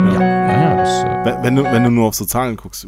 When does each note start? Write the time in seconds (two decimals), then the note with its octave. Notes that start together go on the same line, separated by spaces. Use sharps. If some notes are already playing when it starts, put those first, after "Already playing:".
Already playing: B2 F#3 B3 F#4
0.20 C#5 F#5
0.48 D#5 G#5
0.77 C#5 F#5
1.64 C#5 F#5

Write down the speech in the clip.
Ja. Ja, ja, ja, das äh, Wenn, wenn, du, wenn du nur auf so Zahlen guckst.